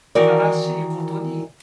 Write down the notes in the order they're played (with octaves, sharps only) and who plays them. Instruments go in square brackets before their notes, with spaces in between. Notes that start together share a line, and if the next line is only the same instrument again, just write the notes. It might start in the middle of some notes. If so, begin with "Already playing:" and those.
[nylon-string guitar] D#3 E3 F#4 A#4 D5